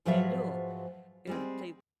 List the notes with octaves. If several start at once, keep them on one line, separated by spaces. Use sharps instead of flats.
G#2 F3 F#3 B4 E5 F5
G3 G#3 C4